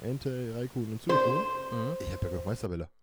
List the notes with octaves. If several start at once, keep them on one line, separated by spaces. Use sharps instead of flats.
C5